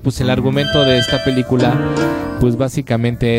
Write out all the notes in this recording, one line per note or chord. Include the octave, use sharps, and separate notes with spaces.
G#2
E5 G6
D5
D3 A#3 C4 D4 D#4
D4 E4 A#4